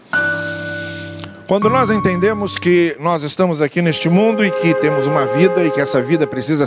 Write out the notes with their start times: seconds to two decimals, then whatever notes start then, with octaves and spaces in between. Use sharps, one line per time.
0.13 G2 E3 D5 F#6
1.62 C2 G2 C3 F3 C#6
3.87 G#4 C5